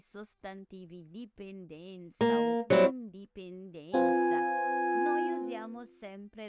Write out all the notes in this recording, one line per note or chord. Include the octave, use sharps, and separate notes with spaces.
A#3
F#3 G3 C4 E4
C4 F4 B4 G#5